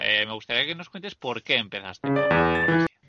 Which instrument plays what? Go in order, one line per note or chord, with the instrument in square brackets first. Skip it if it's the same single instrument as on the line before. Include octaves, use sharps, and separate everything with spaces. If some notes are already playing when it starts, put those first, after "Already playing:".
[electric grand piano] C#3
D5
E2
A6
E3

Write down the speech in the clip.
Eh, me gustaría que nos cuentes por qué empezaste por, por Asia.